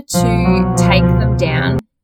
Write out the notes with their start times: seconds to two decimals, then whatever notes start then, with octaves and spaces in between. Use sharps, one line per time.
0.13 C2 B2 F3
0.45 F#3
0.76 C#2 B2 F3
1.39 E2 C3